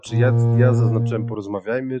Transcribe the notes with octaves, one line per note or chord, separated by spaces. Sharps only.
A#2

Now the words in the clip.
czy ja, ja zaznaczyłem porozmawiajmy,